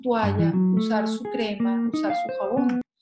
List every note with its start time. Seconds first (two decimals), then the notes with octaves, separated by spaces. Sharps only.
0.23 G2
0.39 E3
0.53 F#3
0.77 A3
1.25 G#4
1.60 A#3
1.94 D#4
2.10 F5
2.29 C5
2.57 B3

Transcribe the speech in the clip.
toalla, usar su crema, usar su jabón.